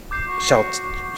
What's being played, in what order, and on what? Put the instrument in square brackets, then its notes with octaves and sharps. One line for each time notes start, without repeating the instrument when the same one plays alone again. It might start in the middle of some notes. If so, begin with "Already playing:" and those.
[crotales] D6 G6 C7
[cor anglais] F#4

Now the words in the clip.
小